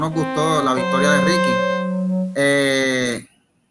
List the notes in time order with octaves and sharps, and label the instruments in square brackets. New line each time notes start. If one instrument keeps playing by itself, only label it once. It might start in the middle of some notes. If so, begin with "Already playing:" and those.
[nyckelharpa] C4
[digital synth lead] F#3 [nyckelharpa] C5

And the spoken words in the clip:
nos gustó la victoria de Ricky, eh,